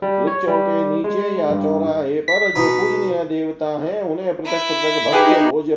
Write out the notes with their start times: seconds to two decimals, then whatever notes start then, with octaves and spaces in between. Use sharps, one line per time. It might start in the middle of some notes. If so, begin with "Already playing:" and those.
0.02 G3
0.27 C#5
0.48 G3
1.04 G#3
1.50 G2
2.28 B6
2.55 B2 B3 D#4
4.46 E4
5.12 D#4 G4 G#4 B4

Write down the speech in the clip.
वृक्षों के नीचे या चौराहे पर जो पूजनीय देवता हैं, उन्हें पृथक पृथक भक्ष्य, भोज्य